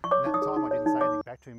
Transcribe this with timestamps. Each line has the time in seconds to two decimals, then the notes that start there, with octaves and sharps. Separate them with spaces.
0.04 C#6
0.11 C#5 D6
0.26 D#4
0.34 D#6
0.42 G#4
0.56 D#4
0.71 C#5
0.86 D#4
1.01 C#5 D6